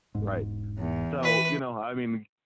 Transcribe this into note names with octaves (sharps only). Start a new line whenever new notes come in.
E1 G#2
E2
E3 B4